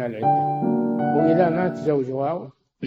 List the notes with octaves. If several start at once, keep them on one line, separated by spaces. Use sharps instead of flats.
D3 G5
F#3 A#3 D4
D3 F#5
E5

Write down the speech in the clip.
العدة. وإذا مات زوجها